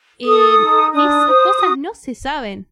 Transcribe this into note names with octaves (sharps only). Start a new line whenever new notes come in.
A4 D#6
D#4
D4 D#6
C5
F#4